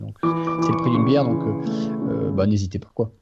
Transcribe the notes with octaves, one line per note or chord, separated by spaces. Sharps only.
E3 D6
D6
E3 D6
C#6
C6
C#3 C#6
E3
A3
C#3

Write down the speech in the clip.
Donc c'est le prix d'une bière, donc bah, n'hésitez pas, quoi.